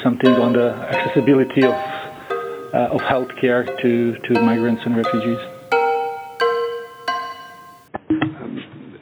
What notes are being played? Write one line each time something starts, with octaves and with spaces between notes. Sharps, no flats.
G4 C5 D#5 C6 G6
C5 F5 A#5
D#5 G5 C6 G6
G4 A#4 F5 D#6 G6
F5 D#6 G6
G4 C5 F5
A#4 F5 A#5 G6
C5 F5 D#6
A#4 G5 A#5 F6
A#4 F5 C6 G6
F5 C6 G6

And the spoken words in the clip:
something on the accessibility of, of healthcare to, to migrants and refugees. Um,